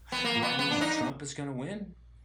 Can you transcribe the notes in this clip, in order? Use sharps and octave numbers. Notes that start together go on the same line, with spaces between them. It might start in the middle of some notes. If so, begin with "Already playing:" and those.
B3
A#3
B3
B3
D4
D#4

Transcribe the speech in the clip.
Do I mean that Trump is going to win?